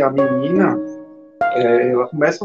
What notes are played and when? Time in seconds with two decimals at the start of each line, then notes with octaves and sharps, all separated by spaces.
0.18 C#5
0.56 D#4
1.41 F5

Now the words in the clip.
a menina é, ela começa